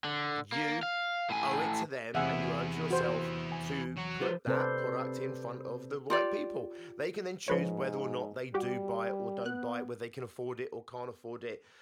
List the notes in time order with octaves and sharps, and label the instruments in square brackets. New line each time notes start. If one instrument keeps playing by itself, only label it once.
[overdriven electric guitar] D3
A#3
F5
A2 G#5
[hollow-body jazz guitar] E2 C3 [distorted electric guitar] E4 G#4 [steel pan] E5 F#5 G#5
[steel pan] F#4 C5
G#5
[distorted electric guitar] F#3 F#4
[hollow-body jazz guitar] F4 B4 C5
[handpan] C3 C4 A4 B4 C5 D5
[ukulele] F4 G4 D5
[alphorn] G#2 [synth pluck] F3 B4 C#5
[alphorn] G3 [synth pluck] F#4 G4 D6
[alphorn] B3 [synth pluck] F#6